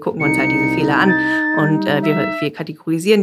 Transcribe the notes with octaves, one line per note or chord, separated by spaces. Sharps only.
C2 D#4 C#7
A6
G3
E5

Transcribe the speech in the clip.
gucken uns halt diese Fehler an und äh, wir, wir kategorisieren